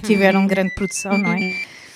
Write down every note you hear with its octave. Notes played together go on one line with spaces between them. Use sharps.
A3 D7
G3 D7
C7
B6
C7
E7
A3 D7
A3 C7
F#3 D7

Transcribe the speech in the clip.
tiveram grande produção não é?